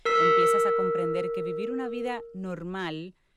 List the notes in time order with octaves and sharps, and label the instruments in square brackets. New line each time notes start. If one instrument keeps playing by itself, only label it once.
[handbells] A#4 E6 B6